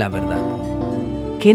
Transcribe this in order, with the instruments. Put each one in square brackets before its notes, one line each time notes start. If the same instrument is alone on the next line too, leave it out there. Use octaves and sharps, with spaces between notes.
[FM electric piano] B1 [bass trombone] D4
[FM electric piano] B2 B3 F4
[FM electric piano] B1 [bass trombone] D4
[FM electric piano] B2 B3 F4
[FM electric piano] C2 [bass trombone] D4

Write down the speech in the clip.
la verdad, que